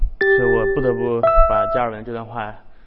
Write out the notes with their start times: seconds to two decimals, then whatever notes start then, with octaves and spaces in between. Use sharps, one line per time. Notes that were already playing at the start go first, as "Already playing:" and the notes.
0.21 G4 A6
1.23 E5 E6